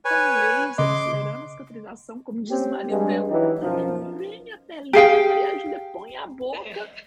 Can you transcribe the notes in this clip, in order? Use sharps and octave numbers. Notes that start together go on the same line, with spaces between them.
B4 C#5 G#5
C#3 D#5 C6 D6
C4 C#4 G4
G2 G#3
E3 F#3 D#4 G4
F#2 B2 F3 D#4
G4 G#4 F5 G5